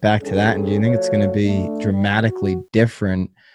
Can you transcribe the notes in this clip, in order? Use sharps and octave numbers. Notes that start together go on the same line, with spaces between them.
E2 G2 G3 C#4 G#4 A4
F3 A3 F#4 C#5
A3 D4
G3
F#4